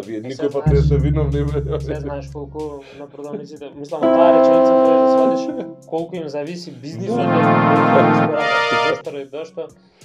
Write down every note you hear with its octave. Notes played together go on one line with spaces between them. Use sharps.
C#2 D#3
C4 E4
A#2 D#3 F3 A3 C4 F4
A#4 D5 D#5 F5